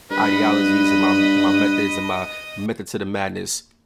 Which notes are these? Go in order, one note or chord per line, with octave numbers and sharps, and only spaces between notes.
G2 B4 D#5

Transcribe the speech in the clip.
ideologies and my and my methods and my method to the madness